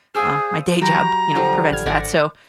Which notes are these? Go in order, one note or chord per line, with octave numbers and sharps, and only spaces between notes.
G#4 C5 D5 E5 F5 D#6 E6
F#3 F#4 G4 A#5 B5
D3 F3 G3
A1 F6 G#6
G#1 D5 F#5 G#5 A#6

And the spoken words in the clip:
uh, my day job, you know, prevents that. So